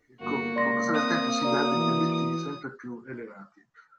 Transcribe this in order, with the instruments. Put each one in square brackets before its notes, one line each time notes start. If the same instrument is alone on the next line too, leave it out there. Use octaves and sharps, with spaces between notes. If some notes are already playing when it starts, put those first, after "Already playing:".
[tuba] G1 [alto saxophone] A#3 [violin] F#4
[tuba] C#2 [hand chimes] D5 C6 A#6
[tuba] C4 [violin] D#6
[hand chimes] F#4 D5 A#5
[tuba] E3
[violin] D#6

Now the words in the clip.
col, col, passare del tempo si dà degli obiettivi sempre più elevati.